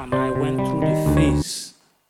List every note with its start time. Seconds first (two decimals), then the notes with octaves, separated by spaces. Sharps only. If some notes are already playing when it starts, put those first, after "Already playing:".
0.12 C3 C5 D5
0.35 C3
0.59 G3
0.82 D#3
1.06 D2
1.17 C#5